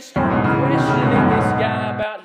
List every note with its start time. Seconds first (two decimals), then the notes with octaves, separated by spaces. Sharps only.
0.16 F#2 A2
0.30 G#2 B2
0.44 C#3 E3
0.59 C#3 E3
0.73 B2 D#3
0.87 A2 C#3
1.02 G#2 B2
1.12 G#2
1.16 F#2 A2
1.30 G#2 B2